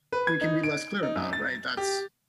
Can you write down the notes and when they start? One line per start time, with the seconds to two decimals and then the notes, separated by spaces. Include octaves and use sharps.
0.12 B4
0.27 G#6
0.41 D#4
0.64 D7
1.03 D#4
1.16 F#2
1.33 A6
1.77 G4